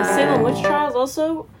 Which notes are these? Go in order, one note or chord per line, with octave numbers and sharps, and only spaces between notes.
G3
D3
A1
G3
G3 D5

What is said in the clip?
uh, Salem witch trials also